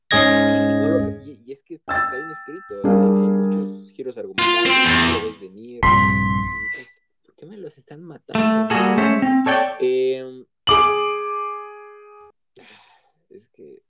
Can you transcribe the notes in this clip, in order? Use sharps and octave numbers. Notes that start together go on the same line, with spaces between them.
G#2 C#4 G#4 D#5 G#6 A#6
G5 E6 A6
G3 D4 G#4 A#4 F5
F4
C4
E2
A#1 G2 C3 C6 B6
A3
G3 A#3 B3 F#4 G#4 A4
G#3 A3 C#4 C5 C#5 E5
C4
A4 C#5 D5 G5
G#4 D6 F#7